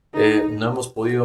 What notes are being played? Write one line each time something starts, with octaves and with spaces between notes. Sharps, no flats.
D#4